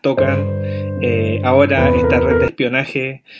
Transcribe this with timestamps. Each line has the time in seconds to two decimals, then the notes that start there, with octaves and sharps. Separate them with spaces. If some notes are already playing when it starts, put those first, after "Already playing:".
0.17 G2 D3 C5
0.97 G2 D3
1.77 E2 C3 E3 B4
2.04 A#4
2.30 A#4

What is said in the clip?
tocan, eh, ahora esta red de espionaje